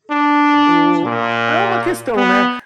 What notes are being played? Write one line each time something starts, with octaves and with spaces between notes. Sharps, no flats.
D4
A#2
B3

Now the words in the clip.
Então, tá tudo O... É uma questão, né?